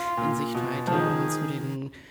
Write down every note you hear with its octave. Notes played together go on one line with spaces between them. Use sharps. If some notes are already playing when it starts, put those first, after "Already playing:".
Already playing: F4
A#2
B2
F3
D#3 G#4